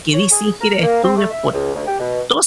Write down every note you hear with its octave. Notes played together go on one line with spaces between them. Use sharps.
C#5
G#4
A#4
A#3
C4
A3
E5
C#2
D2
G4
B2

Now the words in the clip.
quedes sin gira de estudios por todas